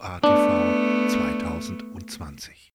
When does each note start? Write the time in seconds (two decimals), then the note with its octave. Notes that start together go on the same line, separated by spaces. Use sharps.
0.24 A3 B3 D4